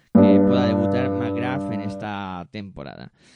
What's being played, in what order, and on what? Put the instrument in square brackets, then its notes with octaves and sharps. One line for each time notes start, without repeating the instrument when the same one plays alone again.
[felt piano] G2 D4